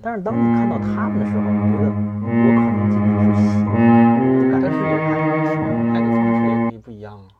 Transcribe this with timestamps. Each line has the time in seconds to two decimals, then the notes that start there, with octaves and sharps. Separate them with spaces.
0.29 A#2
0.77 G#2
2.24 A#2
2.73 G#2
3.71 A#2
4.20 C3
4.68 D#3
5.67 A#2